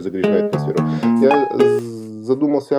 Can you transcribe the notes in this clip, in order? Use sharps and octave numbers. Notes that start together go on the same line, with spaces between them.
G#3
D2
D#2
A#2
G#5
G#4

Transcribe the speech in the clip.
загрязняет атмосферу. Я задумался